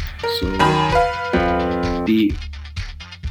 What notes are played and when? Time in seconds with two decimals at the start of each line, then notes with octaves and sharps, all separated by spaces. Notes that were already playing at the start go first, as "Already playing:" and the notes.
0.23 A#4
0.59 F#2 D#3 B5
0.92 B4 F5
1.33 F2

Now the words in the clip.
So the